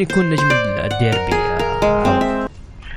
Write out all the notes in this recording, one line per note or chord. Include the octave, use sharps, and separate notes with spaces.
C5
C5
D5
F#5
A#4
G#4
A#4
G#3
C4
E5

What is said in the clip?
يكون نجم الديربي آه، عوض؟